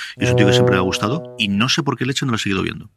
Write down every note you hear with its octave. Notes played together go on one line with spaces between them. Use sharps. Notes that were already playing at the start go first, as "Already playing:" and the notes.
B2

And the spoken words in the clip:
Y es un tío que siempre me ha gustado. Y no sé por qué leche no lo he seguido viendo.